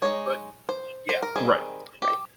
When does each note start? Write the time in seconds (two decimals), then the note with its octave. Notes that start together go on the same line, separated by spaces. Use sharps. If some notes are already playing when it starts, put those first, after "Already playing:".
0.02 G#3 D#4 C#5
0.69 C5
1.09 C5
1.22 A#4
1.36 D#3 G3 C4 D#4 G#4
2.02 G4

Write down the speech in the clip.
get pregnant. And then Yeah, Right. Right.